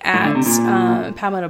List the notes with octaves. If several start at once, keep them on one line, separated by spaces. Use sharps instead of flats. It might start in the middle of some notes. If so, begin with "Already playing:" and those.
A2
D3
C3
A#2